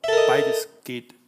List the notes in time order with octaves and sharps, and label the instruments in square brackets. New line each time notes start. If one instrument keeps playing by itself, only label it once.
[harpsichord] E5
A4
A#4
D#5